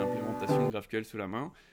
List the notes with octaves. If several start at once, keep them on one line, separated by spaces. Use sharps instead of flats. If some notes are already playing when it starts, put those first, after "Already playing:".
Already playing: B2 B3 D4
D3 B3 D4 G4